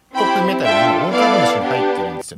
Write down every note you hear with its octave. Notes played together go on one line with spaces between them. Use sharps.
C4 E4 G4 G5 B5
D4 F4 A4 E5 G5
B3 E4 A4 D5 F5
B3 D4 G4